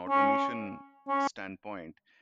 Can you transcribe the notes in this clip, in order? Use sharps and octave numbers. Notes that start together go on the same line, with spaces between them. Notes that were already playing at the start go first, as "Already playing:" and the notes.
C#4
C#4